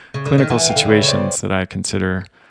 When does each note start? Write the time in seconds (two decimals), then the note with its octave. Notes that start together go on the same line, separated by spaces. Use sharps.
0.14 C#3
0.26 D3
0.38 D#3
0.50 E3 F#5 G#5
0.69 F5 G5
0.76 D3
0.89 B4 C#5
1.02 C#3
1.09 C5 D5